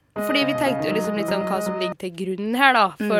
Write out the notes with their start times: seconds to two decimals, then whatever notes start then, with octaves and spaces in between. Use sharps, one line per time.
0.16 G#3 D#5
0.29 G#3
0.41 C#3
0.54 B2
0.66 C#3 D#5
0.79 D#3
0.91 F#3
1.04 G#3
1.16 E3
1.28 F#3
1.41 F#3
1.54 G#3
1.66 F#3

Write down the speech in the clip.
fordi vi tenkte jo liksom litt sånn hva som ligger til grunn her, da, for